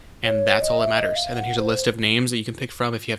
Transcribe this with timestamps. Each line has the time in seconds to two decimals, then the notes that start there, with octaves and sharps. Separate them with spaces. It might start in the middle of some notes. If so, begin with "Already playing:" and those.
0.24 C#5
0.61 D#5
0.79 E5
0.98 D#5
1.16 F5
1.34 F#5
1.58 C5